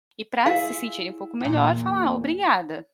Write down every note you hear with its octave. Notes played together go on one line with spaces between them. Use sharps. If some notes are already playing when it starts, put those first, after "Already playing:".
E4 F4 G#4 F5
E2 A#2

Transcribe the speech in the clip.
E para se sentirem um pouco melhor, falar, ah, obrigada.